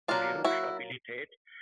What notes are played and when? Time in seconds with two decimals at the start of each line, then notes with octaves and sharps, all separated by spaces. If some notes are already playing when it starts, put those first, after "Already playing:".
0.08 F#3 A#3 D4 F4
0.44 E4 F#4